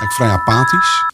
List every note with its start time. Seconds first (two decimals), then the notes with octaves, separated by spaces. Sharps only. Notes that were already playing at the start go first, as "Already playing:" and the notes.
Already playing: B5 E6 A6
0.51 B5 E6 G#6